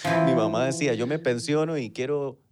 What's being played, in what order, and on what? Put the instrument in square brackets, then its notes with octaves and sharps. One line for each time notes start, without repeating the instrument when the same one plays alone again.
[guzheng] E3 F3